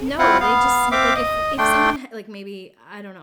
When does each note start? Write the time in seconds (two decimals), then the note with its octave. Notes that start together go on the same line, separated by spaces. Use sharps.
0.19 C4 E4 F4 F#5
0.41 B3 F5
0.92 C4 E5 F5 D6
1.15 D#5
1.58 A3 D4 G5 C6